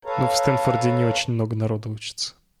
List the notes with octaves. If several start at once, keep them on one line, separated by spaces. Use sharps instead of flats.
A4 B4 C#5 F5 A5 A#5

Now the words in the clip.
Ну, в Стэнфорде не очень много народу учится.